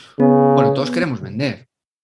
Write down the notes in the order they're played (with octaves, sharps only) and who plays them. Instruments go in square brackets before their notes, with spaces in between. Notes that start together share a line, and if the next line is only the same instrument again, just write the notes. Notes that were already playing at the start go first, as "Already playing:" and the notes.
[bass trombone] C#3 [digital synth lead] B3